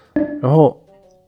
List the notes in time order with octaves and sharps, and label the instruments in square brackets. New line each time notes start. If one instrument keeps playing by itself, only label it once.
[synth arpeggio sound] D4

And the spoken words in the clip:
然后